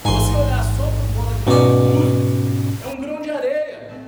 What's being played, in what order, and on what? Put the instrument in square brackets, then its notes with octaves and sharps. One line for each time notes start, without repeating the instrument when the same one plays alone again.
[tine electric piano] A1 G#2 [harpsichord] G#5 C6
[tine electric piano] G#2 C#4 [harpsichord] B2 D5